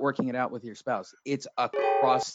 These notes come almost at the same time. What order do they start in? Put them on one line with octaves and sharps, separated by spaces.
G#4 C#5 F#4 A4 G5